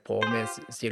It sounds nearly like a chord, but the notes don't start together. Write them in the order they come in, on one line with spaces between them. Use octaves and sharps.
C5 G#4 G4 F4